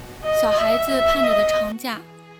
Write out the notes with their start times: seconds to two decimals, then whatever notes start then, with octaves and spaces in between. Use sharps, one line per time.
0.24 D#5
0.58 E5
0.90 E5
1.23 D#5